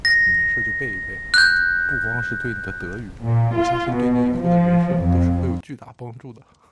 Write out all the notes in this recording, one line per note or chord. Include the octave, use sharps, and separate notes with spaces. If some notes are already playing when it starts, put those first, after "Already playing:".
A#6
F#6 G6
A#2
F4
B2
F3
F2